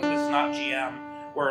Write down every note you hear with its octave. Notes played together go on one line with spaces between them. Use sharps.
D4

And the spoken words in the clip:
Mhm. this is not GM. We're